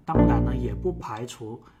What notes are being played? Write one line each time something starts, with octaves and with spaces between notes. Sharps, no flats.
A#1 D4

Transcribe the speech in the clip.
当然呢，也不排除